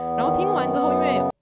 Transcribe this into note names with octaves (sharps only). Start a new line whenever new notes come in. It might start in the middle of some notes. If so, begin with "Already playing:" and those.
Already playing: E2 B3
D#3
F#2
F#2
C#3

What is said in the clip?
然后听完之后，因为